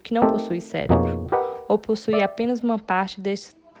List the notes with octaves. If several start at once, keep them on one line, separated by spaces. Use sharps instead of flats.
A3 C4 D#4 G4 A4 A#4
F2 B2 A#3 D#4 G#4 C#5
G4 A#4 B4 D#5 F#5
D5 E5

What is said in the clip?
que não possui cérebro, ou possui apenas uma parte deste,